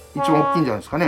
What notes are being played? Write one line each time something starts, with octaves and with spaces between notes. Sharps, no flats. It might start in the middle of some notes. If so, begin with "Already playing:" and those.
C#4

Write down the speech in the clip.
一番大きいんじゃないですかね。